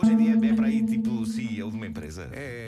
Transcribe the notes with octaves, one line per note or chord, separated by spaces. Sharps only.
A3 A#3